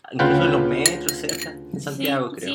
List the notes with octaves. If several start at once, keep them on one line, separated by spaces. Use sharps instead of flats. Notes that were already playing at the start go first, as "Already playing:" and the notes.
D2 C#3 F4 B4 F#5 G5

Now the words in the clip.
Incluso en los metros, cerca, en Santiago, Sí, creo.